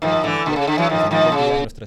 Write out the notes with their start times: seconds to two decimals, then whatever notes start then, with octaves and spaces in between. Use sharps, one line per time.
0.02 D#3 F3
0.24 D3 E3
0.46 D3
0.56 C#3
0.67 D3
0.78 E3 F#3
0.89 D#3 F3
1.11 D#3 F3
1.32 C#3